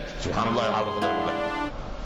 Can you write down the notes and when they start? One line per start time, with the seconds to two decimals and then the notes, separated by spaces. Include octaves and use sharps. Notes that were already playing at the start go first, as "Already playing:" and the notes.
0.37 B1 G2 G#3 G#4 C6
1.02 D4 E4 F5 F#5